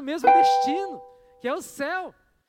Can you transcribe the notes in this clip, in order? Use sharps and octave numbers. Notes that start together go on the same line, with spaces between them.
B4 G5